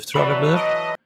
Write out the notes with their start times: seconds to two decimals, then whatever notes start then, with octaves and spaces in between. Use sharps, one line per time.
0.15 E3 F#3 A4 B4 D5 B5
0.55 D#5 A5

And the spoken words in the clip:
tror jag det blir.